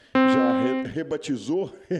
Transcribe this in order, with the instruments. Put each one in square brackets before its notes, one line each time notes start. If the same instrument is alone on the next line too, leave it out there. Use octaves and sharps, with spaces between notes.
[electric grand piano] C4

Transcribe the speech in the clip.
já re, rebatizou,